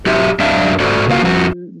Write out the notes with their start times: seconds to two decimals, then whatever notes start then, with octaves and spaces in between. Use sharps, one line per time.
0.06 F#3 G4 E5
0.39 F#2 D4 E5 F5
0.80 G#2 F#4 A4 D5
1.08 C#3 A#3 F4 F#4 F5 F#5
1.22 F2 F#4